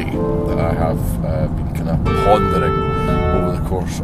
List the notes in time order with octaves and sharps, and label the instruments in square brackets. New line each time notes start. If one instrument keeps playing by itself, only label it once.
[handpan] G#3 D4 E4 A4 C5
[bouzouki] G4 A#4 A5 [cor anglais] A4
[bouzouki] F#4 D#5